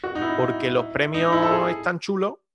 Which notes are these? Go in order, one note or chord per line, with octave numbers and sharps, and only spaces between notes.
F#4
D#4
E4
D#4
E4
A4
G#4